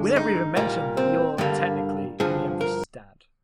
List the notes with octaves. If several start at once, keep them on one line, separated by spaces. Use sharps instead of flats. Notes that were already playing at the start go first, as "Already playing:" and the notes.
Already playing: G2 D3 G#3
D#4
A#2 G3 A#3
C4
G2 D3 G3 A#3
G2 D3 F3 G#4
A#4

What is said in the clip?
We never even mentioned that you're technically the Empress's dad.